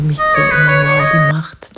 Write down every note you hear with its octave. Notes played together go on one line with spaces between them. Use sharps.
D#5
C#5
B4
C#5
C#5
D#5